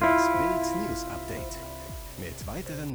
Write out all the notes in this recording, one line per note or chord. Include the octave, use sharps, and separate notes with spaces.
E4 F4